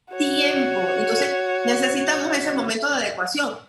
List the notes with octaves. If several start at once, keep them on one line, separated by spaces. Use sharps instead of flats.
F#4 C#5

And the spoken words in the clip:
tiempo. Entonces, necesitamos ese momento de adecuación.